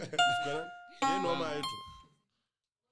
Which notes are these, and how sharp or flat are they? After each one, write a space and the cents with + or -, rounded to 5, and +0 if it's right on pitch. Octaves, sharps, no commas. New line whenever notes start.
F5 +20
C#4 -40
C6 +20